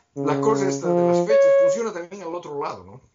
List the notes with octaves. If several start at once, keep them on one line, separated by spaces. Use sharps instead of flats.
C#3
F3
C#5